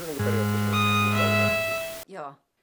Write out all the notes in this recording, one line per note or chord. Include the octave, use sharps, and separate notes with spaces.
G#2
D#6
E5